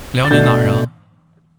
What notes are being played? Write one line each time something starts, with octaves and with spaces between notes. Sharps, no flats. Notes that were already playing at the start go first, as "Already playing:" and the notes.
A6
B2 A3 D4 G6